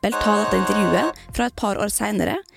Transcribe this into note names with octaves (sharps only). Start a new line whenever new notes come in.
G#3 D#4 C5 C#5 F#5 F#6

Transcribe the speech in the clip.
ta dette intervjuet fra et par år seinere,